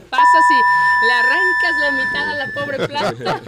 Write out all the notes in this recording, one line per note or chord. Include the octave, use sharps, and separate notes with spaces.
B5 A6